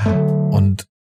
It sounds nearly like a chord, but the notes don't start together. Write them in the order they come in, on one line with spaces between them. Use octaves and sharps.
A3 F#3 D3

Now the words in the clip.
Und